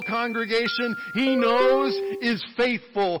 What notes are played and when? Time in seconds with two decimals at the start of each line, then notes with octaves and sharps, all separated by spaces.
0.02 D7
0.66 F6
1.27 C5
1.39 D6
1.60 G4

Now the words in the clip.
congregation, he knows is faithful.